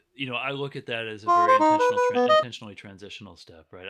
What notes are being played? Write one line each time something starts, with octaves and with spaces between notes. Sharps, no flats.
F4
C5
D#4
B4
B4
B3
D#5